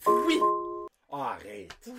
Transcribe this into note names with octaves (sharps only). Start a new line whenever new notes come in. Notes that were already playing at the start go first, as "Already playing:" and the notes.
F4 G#4 D#5 C6
F4 G#4 D#5 C6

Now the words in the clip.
Oui, Ah, arrête!